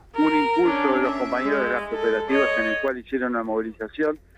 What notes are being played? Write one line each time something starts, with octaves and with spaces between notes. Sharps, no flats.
A#4
C#4 D4
E5
G#3
A4
C#5 D#5